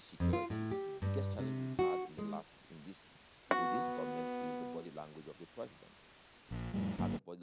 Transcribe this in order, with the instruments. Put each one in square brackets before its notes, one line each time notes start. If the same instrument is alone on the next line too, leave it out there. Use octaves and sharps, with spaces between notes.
[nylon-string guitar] F2
F4
A2
G4
G2
C3
F#4
G#3
[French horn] B3 [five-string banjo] F#4
[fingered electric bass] A#1
F2 A2 G3
G1 G#2 F#3 A#3